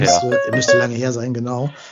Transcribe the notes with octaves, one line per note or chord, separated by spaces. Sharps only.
F5
C#5
D#5
C#5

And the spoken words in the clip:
müsste, müsste lange her sein, genau.